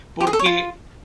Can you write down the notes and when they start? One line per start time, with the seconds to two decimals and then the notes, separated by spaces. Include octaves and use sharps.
0.20 G4
0.27 G#4
0.33 A4
0.39 C#5
0.46 F4